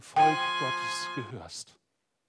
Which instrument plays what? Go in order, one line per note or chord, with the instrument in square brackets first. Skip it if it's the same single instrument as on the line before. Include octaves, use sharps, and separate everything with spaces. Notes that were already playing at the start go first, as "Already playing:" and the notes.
[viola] F3 G#5 [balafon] G5